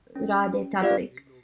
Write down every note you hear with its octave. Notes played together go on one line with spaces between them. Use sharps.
C#4
F4 G4 D5 F5